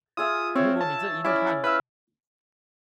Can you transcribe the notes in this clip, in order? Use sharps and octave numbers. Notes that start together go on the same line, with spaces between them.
F4 G#4 E5 D#6
C4 C#5 E5
A5
C#4 E4 D5
E4 B4 F5 E6